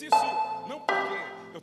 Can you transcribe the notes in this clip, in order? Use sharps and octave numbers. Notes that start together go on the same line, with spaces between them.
A5
G4